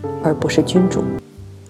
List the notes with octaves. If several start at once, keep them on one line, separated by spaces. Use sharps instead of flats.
C#3 A4
E2
E1 B4
E1
E3 G4
C3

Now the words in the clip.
而不是君主。